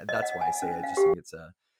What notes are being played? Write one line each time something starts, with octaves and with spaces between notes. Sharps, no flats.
D#5
F#5
G#5
C#4
F5
G4